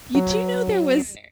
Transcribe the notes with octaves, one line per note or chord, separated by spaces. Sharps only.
F#3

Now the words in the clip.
You do know there was